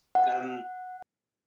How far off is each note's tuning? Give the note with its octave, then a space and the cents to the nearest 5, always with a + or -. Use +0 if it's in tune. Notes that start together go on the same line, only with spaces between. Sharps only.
F#5 -10